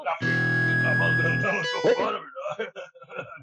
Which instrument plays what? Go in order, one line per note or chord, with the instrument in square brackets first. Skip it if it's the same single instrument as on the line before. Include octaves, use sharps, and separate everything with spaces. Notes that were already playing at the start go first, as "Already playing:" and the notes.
[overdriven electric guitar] B2 E3 [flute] G#6
[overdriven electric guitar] B4